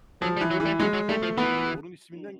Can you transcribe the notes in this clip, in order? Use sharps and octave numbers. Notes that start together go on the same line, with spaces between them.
F3 F#3
G3
E3
F#3
E3
G3
F#3 G#3
F#3
G3 A3
F3
E3 B3